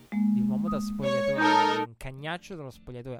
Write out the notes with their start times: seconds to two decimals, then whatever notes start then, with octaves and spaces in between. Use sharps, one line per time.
0.12 G#3 A#3
0.67 D#6
1.03 C#5
1.38 D#4 A4 A#4 G6